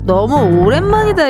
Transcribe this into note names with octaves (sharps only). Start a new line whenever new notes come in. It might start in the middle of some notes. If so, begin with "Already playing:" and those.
Already playing: G#1
G#2
G#2 E3
G#1
F1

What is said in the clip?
너무 오랜만이다